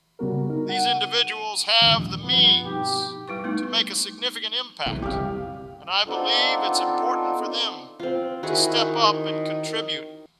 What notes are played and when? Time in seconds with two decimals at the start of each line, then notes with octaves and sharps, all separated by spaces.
0.19 C#3 G3 B3 F#4 A#4
0.49 D#4 A#4
0.69 F#5
1.04 D#7
1.81 A#1 D#2 D#3
2.23 G2 F3 B3 C4
2.63 B2 D#4 G4
3.28 G3 E4 B4 C#6
3.44 A3 B3 D#4
4.86 B1 C3 E3
5.02 F#1 C2 G4 F5
6.07 B3 C4 D4 D#4 F4 A4
7.99 C4 F4
8.43 D#3 E4 F#4 G#4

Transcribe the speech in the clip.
These individuals have the means to make a significant impact, and I believe it's important for them to step up and contribute